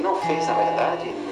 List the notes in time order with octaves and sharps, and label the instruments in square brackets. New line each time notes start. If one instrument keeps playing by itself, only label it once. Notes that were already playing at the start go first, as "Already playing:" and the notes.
[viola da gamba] E3 [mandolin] G#4